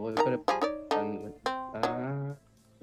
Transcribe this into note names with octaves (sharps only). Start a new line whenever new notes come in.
D#3 D4 A#5
F3 G3 G#4
D#4 C#5 D5
D3 D#4
C4
F#3 D#4